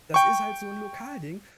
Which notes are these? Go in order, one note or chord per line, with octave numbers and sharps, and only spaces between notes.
G5 C#6